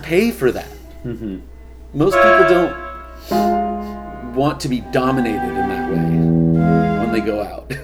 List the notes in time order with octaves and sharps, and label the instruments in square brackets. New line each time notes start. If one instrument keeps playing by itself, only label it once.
[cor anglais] E4 [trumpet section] F4 C#5
[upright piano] G#3 F4 F5
[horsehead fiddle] B3 G4
[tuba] E2
[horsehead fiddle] G#3 F5